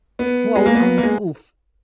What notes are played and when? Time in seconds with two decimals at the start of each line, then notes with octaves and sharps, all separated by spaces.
0.19 B3
0.56 G#3
0.66 A#3
0.75 B3
0.98 A#3
1.03 G#3